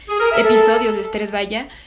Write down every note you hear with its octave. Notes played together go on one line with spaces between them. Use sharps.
G#4
A#4
E5
A4